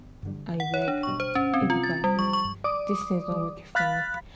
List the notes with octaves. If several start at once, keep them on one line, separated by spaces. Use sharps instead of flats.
F#5
C#5
D4
C#6
C5
C#4
C4
F4
A6
G3
C#6
C#6
D5 D6 D#6
F5 B5 F#6 A6 B6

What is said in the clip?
and you're like, Ebuka, this thing's not working for me.